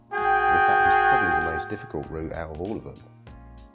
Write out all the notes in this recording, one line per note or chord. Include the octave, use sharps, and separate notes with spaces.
F#4 G#4 G5